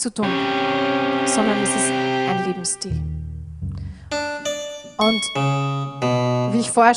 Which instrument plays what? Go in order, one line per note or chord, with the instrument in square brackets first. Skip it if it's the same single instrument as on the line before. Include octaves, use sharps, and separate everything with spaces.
[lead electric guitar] C3 C#5 [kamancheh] C#4 [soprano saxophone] G4
[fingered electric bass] D#2 A#2 D#3
C#2 F#2
[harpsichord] D4
D5
C#6
C#3
B2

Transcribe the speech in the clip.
zu tun, sondern es ist ein Lebensstil. Und wie ich vorher